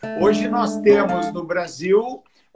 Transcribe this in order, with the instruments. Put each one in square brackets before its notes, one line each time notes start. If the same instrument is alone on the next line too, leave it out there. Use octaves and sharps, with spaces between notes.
[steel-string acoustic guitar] A3
[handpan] G#3 D4
[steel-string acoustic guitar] C#4 G4 A4
F3 A4 F5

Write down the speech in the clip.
Hoje, nós temos no Brasil